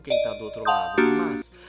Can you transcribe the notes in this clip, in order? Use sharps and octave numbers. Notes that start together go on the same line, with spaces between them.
D5 D#5
F5 F#5 A5 C6 D#6 G6
A#3 D4 F#4 G4